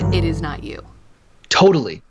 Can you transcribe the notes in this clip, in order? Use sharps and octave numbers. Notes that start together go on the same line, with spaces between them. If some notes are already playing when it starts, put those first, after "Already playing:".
Already playing: A1 G2 D3 F#3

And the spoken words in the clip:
that it is not you. Totally.